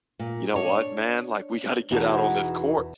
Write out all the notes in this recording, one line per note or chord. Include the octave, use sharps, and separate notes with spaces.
A#2
D4 C#5
E2 B2 D#4 F#4 A5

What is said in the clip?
you know what, man, like we got to get out on this court.